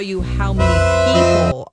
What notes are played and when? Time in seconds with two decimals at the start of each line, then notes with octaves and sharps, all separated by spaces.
0.19 B1
0.59 F2 B4 C5 E5
1.13 F3 C4 D#5 E5